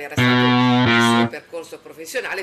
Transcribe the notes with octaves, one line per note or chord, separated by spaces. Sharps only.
B2
A#2